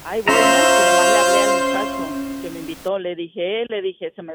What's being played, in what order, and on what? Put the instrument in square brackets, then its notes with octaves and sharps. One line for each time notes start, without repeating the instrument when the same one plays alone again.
[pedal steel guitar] C#4 E5 A#5 [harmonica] F4 C5